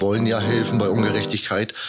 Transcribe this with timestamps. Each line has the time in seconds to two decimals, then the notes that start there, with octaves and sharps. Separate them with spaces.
0.15 G2
0.41 D#3 G3 B3
0.68 G2
0.96 D#3 G3 B3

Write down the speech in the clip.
wollen ja helfen bei Ungerechtigkeit,